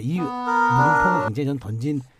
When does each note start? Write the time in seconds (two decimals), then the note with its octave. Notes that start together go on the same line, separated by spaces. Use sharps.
0.17 B3
0.47 A#4
0.78 D4
1.08 F#3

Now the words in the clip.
이 물음표는 굉장히 전 던진